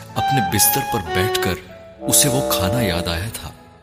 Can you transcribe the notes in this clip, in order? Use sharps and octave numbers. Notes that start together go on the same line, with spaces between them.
G5
G#5
F#4
C2